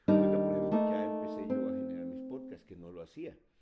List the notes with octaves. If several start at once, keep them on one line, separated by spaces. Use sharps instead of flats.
D#2 G3 D4 D#4 A#4
A3 A#3 D#4
C4